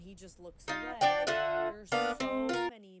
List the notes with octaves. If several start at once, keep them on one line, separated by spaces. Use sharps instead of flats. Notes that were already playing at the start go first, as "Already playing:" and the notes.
D#4 F4
D4 D5 F#5 G5
D3 F4 E5 F#5
A#3 B3 D4 F5
C4
F4 A#4